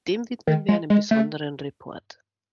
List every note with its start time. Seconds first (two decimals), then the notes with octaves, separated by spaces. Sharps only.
0.47 D#3
0.69 G#3
0.90 G#3
1.11 A3